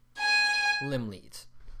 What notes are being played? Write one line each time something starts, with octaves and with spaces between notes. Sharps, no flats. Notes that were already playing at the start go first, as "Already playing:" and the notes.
G#5